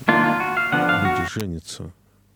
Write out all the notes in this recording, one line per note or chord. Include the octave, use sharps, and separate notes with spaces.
D#3 A#3 D4 F4
F4
F#4
F5
D3 F3 B3 D4 F#5
F5
F#4